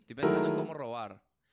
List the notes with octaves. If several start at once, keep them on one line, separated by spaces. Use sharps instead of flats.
D#3 F#3 G#3 A3 E4 A#4